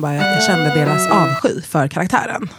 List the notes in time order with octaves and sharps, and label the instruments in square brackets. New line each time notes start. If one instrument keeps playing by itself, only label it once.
[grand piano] G3 [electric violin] F#5
[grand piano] A3
B3
B3
[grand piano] F#3 [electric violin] E5
[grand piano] E3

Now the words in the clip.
bara, jag, kände deras avsky för karaktären.